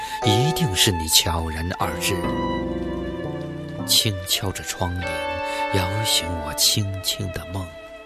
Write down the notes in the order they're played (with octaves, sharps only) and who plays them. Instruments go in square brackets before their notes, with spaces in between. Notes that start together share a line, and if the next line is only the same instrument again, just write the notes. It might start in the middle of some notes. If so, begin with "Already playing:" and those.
[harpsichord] B2 F#5
[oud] F2 E3 [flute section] F4 C5
[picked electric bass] B1 D3 G3 [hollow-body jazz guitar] B2
[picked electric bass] D3
[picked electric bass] A2 F#3 C4 [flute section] D4
[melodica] D4 [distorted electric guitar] A4 [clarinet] C#5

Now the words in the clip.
一定是你悄然而至。轻敲着窗棂，摇醒我轻轻的梦，